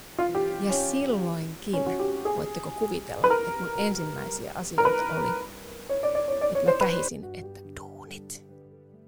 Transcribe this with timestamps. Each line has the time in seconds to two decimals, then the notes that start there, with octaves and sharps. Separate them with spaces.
0.18 F4
0.35 G4
0.69 C#4
1.73 C#4
1.86 F#4
1.99 G4
2.25 G#4
3.24 B4
3.30 A#4
4.78 A#4
4.85 B4
5.89 C#5
6.03 D5
6.15 D5
6.28 C#5
6.41 D5
6.55 C#5
6.68 C5
6.81 B4